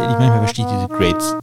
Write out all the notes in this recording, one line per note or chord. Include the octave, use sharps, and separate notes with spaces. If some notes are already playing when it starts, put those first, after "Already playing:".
Already playing: A#3
B3
D#4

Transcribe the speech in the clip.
ehrlich, manchmal verstehe ich diese Grades